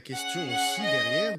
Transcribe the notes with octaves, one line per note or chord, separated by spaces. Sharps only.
C#4 G#4 F#5
F#5
D#5